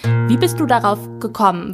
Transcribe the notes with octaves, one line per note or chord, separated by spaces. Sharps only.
A#2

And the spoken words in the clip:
Wie bist du darauf gekommen?